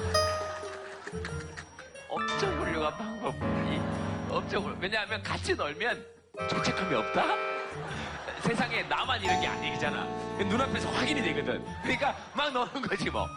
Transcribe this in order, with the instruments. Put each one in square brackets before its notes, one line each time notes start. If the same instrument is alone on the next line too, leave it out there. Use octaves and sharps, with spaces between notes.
[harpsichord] D#5
[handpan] A3 [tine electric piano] D6 E6 A6
[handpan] D#3 A4 D#5
A#3 D#4
[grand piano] D#2 G#2 E3 C#4
[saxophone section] G4 A4 C5 D#5
[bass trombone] A#1 [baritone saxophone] A3 [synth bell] F#5 A5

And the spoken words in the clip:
엄청 훌륭한 방법. 이, 엄청 훌- 왜냐하면 같이 놀면 죄책감이 없다. 세상에 나만 이런 게 아니잖아. 눈앞에서 확인이 되거든. 그러니까 막 노는 거지 뭐.